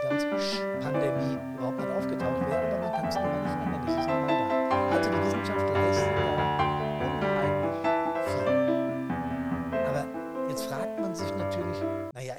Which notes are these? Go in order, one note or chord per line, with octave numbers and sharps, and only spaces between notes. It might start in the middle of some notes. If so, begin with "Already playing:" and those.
Already playing: D5
D4
G3
G3
C3
C5
E3 D5
C3
C3
C4
G3
C3
E2 C5
E2
C5 E5
A3
A3 A5
G5
E2 E5
D5 G5
D3
E2
E2
E4
G5
C4 E5 A5
E4 E5 A5
C4 E5 A5
G2 G5 C6
E3
G2
G3
G2
G2
D2
D2
D2
D2 G5 C6
A3
D2
G3
G2
E3
E3 E5 A5
E3
C5 E5
G2
C5
C3 D5
E4
C3
E2
C3
E2
A3 C5 E5
C4
E3
C4
A3
A3
E4
G2
G2
G2
E4